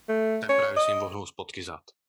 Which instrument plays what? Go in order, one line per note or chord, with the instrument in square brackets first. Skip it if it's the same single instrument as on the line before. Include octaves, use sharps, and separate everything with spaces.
[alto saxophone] A3
C#5
D#5